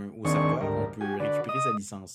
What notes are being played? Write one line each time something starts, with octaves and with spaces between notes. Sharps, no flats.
D#2 D#3 C4 D4 G#4 C#6
D2 G#2 G3 A#4
F#4 G4 G#5
D3 F#4 B4 D5
D#5 D#6